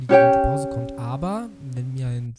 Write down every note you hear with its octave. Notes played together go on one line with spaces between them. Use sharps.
C#4 G4 C#5 G5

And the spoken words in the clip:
die gewohnte Pause kommt. Aber wenn mir ein